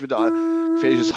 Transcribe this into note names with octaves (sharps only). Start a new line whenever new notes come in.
E4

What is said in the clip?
wieder gefährliches